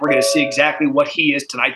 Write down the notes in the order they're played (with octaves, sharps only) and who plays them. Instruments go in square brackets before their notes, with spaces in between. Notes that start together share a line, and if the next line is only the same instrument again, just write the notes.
[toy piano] G#4 C#5 E5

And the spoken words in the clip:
We're going to see exactly what he is tonight.